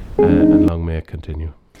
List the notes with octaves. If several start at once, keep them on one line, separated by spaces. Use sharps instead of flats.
E3 G#3 C4 G#4
D4
D#4